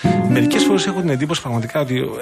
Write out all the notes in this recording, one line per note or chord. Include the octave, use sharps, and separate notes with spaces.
G2 A#2 F3 F#3 G#3 F4
D4
C#4 D4 F#4 C5
G4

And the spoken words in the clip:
Μερικές φορές έχω την εντύπωση πραγματικά ότι